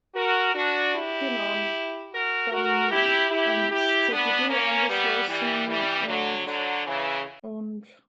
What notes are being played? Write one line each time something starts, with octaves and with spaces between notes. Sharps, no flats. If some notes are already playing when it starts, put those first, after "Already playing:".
F#4 A#4
D4 F#4
E4 G4
F#4 A#4
F#4 A#4
E4 G4
E4 G4
E4 G4
B3 D4
A#3 C#4
G3 B3
E3 G3
E3 G3
D3 F#3
D3 F#3
C#3 E3